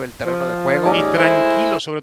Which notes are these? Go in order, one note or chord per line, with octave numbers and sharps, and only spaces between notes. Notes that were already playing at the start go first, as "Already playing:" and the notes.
F3
D#2 G#2 C#4 D#4 D5
G#3 A3 E4 C5